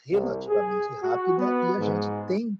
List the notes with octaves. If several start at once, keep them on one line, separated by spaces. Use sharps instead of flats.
C2
G#4
F#4
B3
G#2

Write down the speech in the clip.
relativamente rápida e a gente tem